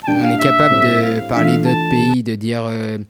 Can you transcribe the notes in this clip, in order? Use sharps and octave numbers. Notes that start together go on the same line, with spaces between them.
A5
A#2 G3 D4 G4 G5
F5
E5
A2 G3 C4 E4
F5
E3 A3 D4 F4 E5
F5
A5
C3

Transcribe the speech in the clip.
on est capable de parler d'autres pays, de dire